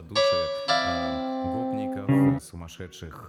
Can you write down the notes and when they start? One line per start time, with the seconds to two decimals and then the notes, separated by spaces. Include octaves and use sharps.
0.16 C#5 B5 D6
0.68 C4 E4 D5 F5
2.09 G2 C#3